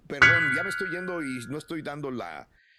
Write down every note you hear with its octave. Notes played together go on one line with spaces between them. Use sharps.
F6 F#6 G#6 B6 C#7